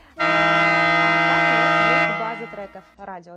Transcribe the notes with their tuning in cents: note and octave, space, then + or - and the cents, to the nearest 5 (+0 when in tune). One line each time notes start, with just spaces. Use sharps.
E3 +0 D#4 +0 F5 -40